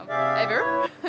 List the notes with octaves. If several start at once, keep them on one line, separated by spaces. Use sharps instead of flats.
C3 G4 G#4 D5 E5 F5
A2 E4 B4 C#5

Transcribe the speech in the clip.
ever.